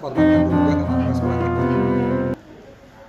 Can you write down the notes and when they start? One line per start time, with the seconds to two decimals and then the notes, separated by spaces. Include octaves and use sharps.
0.16 F2 D#4
0.34 F2
0.52 F2 D4
0.70 F2
0.88 B2 C4
1.05 B2
1.22 B3 F4
1.40 F4
1.57 C3 B3
1.74 G3
1.92 C4
2.10 C4